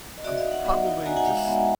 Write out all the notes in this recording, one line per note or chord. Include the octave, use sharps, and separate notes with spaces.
D#5
F#4 D5 E5
D#5 F5
D#4
E5 F#5
B3
D#4
F#4 G#5 A#5
F#5 G#5
G#3 F5 G5
E5 F#5
B3